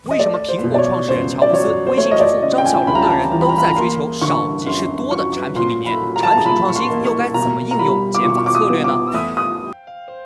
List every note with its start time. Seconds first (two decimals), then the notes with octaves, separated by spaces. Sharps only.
0.11 D#5
0.19 A3 D5
0.48 C5
0.64 B2
0.74 D5
0.78 C#5
1.08 C#2 C5
1.42 D5
1.53 F#3 C#5
1.87 C5
1.97 A3 C#5
2.11 D#5
2.20 D5
2.43 C#3 D#5
2.58 G5
2.66 G#5
2.87 D2 B5
2.95 A#5
3.02 A5
3.10 A#5
3.32 E3 A#5
3.41 B5
3.49 A#5
3.58 B5
3.67 A#5
3.76 A#3 C6
4.21 D3 C#6
4.66 F#2 C6
5.11 F#3 C#6
5.55 A#2 C6
5.86 B5
6.01 F#3
6.16 A#5
6.23 A5
6.30 A#5
6.45 A#2 B5
6.68 C#6
6.76 C6
6.90 A#3
7.05 C#6
7.34 B2 A#5
7.71 A#5
7.79 G3 B5
8.15 D6
8.24 B2 C#6
8.38 C#6
8.46 D6
8.55 D#6
8.70 B3
8.84 D6
9.13 A3 D#6
9.37 D#6